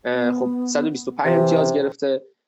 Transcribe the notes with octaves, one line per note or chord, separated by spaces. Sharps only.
B3
C3 E3